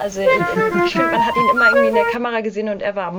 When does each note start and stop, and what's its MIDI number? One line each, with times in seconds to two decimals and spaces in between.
0.25 0.37 72
0.38 0.55 65
0.56 0.70 69
0.71 0.86 65
0.94 1.15 64
1.16 1.31 82
1.32 1.50 84
1.56 1.73 89
1.74 1.89 73
1.92 2.09 70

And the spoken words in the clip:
Also äh, ich finde, man hat ihn immer irgendwie in der Kamera gesehen und er war am